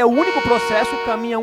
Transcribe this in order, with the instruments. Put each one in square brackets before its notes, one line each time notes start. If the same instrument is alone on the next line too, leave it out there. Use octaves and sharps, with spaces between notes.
[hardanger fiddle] F#4 A#4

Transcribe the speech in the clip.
é o único processo, o caminho é o